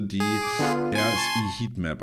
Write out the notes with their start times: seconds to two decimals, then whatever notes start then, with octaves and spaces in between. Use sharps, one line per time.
0.20 G#4
0.41 D6
0.59 D3 B3 F4
0.95 G#5 C6
1.16 A5 C#6